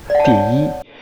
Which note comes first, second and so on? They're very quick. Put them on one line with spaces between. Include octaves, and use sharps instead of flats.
D5 F#5 A5 C#5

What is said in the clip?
第一，